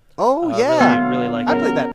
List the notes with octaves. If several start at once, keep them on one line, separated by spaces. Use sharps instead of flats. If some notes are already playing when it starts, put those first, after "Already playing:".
D2 F#3 B3 F5
C#3 F#3 A#4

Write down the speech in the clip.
Oh Uh, yeah, really, really like. I played that.